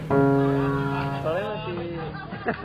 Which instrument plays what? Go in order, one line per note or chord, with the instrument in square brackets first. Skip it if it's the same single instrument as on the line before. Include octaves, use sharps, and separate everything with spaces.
[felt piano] C#3